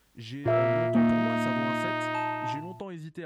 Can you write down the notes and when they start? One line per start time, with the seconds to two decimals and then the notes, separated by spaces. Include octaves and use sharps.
0.46 A#2 A#3 E5
0.95 A#3 D#4
2.15 A5